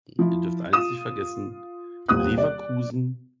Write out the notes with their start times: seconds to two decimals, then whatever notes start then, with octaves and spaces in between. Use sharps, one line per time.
0.19 F3 E4
0.73 F4 D#6 E7
2.08 D#1 D#2 D#6 F#6
2.38 D5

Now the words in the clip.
ihr dürft eins nicht vergessen, Leverkusen